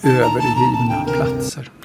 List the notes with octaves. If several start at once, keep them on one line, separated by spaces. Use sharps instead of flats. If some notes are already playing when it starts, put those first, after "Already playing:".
D#3 A5
D2 A#5
A#3 A5
C3 A#5
D#3 A5
D2 G5
C3 A#4
G1 A#4